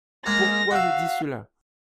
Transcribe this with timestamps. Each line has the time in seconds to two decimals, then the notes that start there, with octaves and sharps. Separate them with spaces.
0.26 G#3 A#3 G#4 F6 A#6
0.71 F#4 E5 F5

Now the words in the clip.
Pourquoi je dis cela?